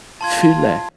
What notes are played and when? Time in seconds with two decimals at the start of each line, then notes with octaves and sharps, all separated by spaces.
0.21 F4 A5 C6 G#6